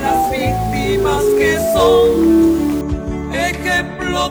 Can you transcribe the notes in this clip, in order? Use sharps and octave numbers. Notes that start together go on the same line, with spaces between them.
G5
C5
F#5
G4
G#4
E5
A#4
E4
D4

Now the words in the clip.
las víctimas que son ejemplo